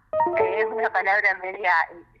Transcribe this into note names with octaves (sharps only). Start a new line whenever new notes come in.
D#5
A#5
F4
E5
A4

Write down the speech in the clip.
es una palabra media